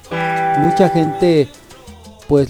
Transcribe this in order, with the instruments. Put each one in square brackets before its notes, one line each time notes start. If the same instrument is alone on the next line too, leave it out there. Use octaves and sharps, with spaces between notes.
[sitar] E3 G3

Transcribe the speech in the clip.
Mucha gente pues